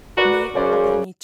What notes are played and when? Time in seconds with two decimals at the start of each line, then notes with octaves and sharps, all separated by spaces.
0.17 F#4 A#4 B4 D5
0.55 F#2 C#3 C#4 C5 D5